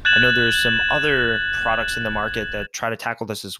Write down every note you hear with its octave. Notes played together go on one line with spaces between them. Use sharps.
F#6 G#6 A6 E7 F#7